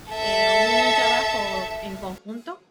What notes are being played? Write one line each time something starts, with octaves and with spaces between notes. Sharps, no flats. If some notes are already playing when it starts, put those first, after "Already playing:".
A4 E5